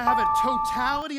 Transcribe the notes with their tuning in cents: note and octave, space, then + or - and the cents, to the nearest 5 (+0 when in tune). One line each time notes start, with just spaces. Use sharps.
A5 +0 D6 +0